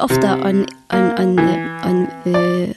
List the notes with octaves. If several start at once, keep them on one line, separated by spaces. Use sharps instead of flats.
C3
A#3
E3
D5